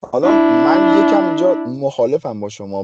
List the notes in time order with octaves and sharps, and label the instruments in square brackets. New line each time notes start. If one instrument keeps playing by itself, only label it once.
[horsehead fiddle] D4 E4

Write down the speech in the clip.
حالا من یکم اینجا مخالفم با شما.